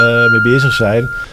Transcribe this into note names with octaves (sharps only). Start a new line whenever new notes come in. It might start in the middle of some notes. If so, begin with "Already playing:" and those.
Already playing: F6